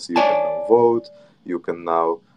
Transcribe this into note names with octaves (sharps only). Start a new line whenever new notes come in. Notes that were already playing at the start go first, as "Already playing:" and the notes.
C#5 D5 G#5 A5